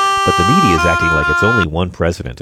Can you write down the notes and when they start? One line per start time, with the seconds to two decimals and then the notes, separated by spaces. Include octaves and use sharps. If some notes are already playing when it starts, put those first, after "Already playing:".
Already playing: G4
0.78 F4
1.00 F4
1.22 F4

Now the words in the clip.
But the media is acting like it's only one president.